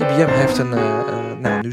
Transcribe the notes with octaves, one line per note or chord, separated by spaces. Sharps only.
A4 B4 C5 D5 G5 A5
A1 F#2 C4 D#4 C5 A6
B3
C#3 F#4 G#4
C#2 G#3 B4 G#6 A6